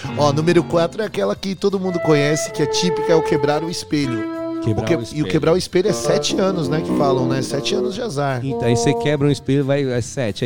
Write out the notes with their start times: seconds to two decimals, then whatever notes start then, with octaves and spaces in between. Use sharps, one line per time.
0.04 C#3 A#3
1.89 E5
2.53 A4
4.03 E4
5.87 A#2
6.04 D3
6.29 C#2
6.46 D#2
6.63 F2
6.88 B1
7.03 B2
7.17 E2
7.35 G#1
7.50 A#2
7.69 B2
8.49 A#3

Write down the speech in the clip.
Ó, número 4 é aquela que todo mundo conhece, que é típica, é o quebrar o espelho. Quebrar O que- o E o espelho. quebrar o espelho é sete anos, né? Que falam, né? Sete anos de azar. Então, aí você quebra um espelho, vai é 7.